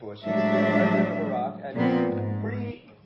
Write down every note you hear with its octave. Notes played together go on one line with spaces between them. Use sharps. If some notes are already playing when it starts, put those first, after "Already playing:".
A2 F3 F#3 G#3 D4 E5
A#2 F3 B3 C4
G#2